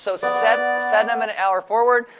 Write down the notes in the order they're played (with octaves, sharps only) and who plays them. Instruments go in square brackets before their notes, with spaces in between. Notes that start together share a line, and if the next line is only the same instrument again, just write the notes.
[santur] B3 F#5 [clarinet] D5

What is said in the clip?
So set, set them an hour forward.